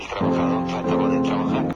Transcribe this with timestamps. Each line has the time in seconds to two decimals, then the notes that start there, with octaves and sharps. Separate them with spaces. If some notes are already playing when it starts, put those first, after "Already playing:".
0.21 F2 C3 F3 C4
0.84 C#3 F3 A3 C4
1.47 F2 D#3 A#3 F4